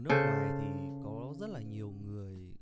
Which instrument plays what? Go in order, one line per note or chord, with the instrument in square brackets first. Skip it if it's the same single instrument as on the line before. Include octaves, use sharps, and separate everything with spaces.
[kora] C#3 A4 C5